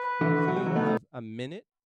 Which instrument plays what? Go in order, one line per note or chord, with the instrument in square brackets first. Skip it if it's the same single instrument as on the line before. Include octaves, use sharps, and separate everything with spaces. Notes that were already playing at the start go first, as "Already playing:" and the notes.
Already playing: [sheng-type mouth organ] B4
[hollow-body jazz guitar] D3 E3
[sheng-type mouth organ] F#4
[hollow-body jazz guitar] F#3
G3
E3 F#3
[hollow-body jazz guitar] A3 B3 [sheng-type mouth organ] D#4